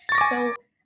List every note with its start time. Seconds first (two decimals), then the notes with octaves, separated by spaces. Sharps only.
0.09 A6
0.12 C#6
0.15 A#6
0.18 D6
0.21 G#5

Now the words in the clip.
So